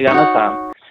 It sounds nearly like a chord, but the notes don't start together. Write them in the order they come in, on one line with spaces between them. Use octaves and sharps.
C#5 D#4 F#4 F#5